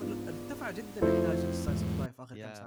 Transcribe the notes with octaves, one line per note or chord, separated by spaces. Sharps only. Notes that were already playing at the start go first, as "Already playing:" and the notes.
Already playing: G#2 F3 B3 D4
F2 F3 A3 E4 A4 C5
E2 G#2